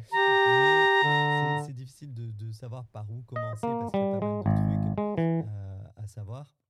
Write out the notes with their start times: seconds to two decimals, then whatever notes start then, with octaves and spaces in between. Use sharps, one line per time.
0.12 G4 A#5
1.03 D3
3.36 D#5
3.63 A#3
3.94 G3
4.22 G#3
4.46 G#1
4.98 G#3
5.18 E3